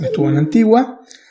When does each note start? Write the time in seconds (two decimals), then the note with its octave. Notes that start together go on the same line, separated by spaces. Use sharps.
0.04 C5
0.11 A4
0.18 D#4